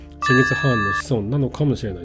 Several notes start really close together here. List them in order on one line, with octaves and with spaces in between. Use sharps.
D6 A6 G#6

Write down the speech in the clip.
チンギス・ハーンの子孫なのかもしれない。